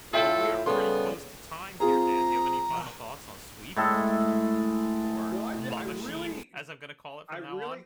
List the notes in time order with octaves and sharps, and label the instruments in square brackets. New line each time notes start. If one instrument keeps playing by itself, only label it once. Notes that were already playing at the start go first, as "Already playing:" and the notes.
[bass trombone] A2 [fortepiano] F4 E5 G5 [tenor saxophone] A4
[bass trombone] C#3 [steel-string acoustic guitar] G3 A4 [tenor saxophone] B3 [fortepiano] C6
[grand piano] C4 F4 G#4 [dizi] A#5
[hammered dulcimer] A2 G#3 A4